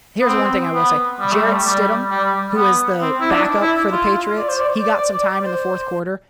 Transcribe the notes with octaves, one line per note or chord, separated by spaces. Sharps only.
B3
C4
B3
G3
A3
G3
G3
G3
B3
C4
E4
D4
E4
F4
D5
C5
D5
D5
D5
D5
C5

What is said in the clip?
Here's the one thing I will say: Jarrett Stidham, who is the backup for the Patriots, he got some time in the fourth quarter,